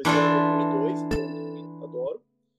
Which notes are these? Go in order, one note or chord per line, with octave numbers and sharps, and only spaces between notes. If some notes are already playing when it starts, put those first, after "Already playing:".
E3 D4 F4 A4